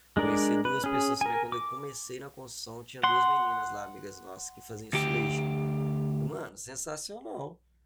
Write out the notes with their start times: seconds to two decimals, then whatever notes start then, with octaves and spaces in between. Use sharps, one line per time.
0.17 G#3 D4 A#4 D5
0.65 B4
0.84 C#4 G#4
1.21 A#4 G#5
1.52 D6
3.03 F#5 C6
4.93 D2 G4